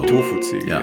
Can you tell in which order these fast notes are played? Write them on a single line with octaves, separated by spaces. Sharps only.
F#4 A#3 F4 C5